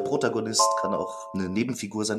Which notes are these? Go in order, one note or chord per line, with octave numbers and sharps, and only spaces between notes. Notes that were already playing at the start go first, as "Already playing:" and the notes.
Already playing: D4 G4 C5 F5
C#5 E5 A5 C6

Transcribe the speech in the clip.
Protagonist, kann auch eine Nebenfigur sein.